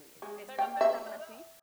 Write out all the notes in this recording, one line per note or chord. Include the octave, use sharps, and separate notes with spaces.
G#3
G5
E5